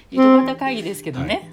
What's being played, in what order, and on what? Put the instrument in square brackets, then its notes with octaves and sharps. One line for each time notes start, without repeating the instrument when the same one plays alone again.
[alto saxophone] C4